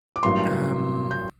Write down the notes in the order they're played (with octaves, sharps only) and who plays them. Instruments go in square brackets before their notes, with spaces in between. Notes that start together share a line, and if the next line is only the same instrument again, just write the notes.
[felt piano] D6
A1 G2 F#3 A#3 C6
G6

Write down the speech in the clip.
Ähm,